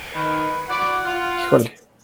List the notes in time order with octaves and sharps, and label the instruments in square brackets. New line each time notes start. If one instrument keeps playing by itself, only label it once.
[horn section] D#3 [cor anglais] B4
[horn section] E4 F#4 D5 [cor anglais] F#5
[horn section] F4